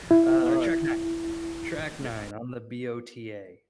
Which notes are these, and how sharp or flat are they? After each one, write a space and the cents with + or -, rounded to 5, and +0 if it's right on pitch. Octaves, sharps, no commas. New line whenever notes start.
E4 +10